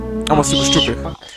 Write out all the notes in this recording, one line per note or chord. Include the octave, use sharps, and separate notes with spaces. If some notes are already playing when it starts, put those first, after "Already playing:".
Already playing: B1 B2 A3
C#2 C#3 C#4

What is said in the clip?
Ама си го щупих.